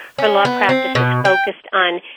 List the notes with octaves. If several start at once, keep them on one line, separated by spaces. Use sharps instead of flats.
C#4
B3
C4
B2
G5